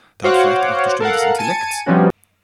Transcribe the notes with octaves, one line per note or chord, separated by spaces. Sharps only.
F#4 C5 C#5 F5 F#5 D6
A4 A#4 F5 F#5
G#5 A5 C#7 D#7
C3 F3 G3 B3 C#4 F#4